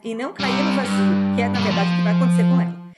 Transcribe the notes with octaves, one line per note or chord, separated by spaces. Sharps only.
G3 C4
G2
G3 A#3
F3